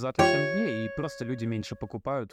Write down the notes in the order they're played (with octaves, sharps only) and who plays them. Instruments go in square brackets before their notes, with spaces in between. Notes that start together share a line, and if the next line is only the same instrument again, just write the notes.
[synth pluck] F4 G4 G5 [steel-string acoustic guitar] C#5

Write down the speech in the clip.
завтрашнем дне, и просто люди меньше покупают,